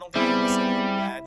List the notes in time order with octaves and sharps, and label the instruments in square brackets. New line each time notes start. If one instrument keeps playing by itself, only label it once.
[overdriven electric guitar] G3 [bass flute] B3 [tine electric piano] C4 G#4 C5 [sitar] E4